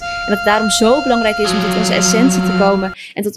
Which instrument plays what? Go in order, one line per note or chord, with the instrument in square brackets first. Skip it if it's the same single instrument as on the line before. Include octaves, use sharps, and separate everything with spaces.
[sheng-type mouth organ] F5 F6
[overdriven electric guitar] F3 F#3